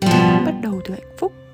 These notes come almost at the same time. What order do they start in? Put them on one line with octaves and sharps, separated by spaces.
G3 F3 B2